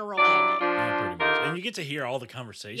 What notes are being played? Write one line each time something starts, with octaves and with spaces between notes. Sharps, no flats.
G2 F#3 E4 D5
F3 D4 F4
D3 D#3 D#4 F4 G4 A#4